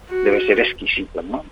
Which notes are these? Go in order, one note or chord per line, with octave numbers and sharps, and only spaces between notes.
F#4